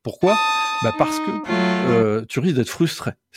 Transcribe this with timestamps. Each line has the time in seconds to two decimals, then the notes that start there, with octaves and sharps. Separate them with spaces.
0.24 A5 D#6
0.95 D#4
1.46 F#3 A3 F4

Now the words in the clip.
Pourquoi? Bah Parce que tu risques d'être frustré,